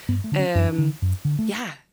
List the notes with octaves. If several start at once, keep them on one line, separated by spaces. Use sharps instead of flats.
G2 B3
A3
D3 D4
C#4
F#2 D4
D3
F#2
D3
A3